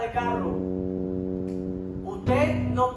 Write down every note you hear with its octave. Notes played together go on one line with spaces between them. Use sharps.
F#2
B1 G2 B3